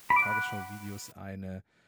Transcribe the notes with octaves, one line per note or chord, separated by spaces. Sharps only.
B5
D6
F#5